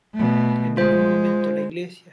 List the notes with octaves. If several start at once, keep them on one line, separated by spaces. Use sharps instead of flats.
B2 A3
G#3 F4 C5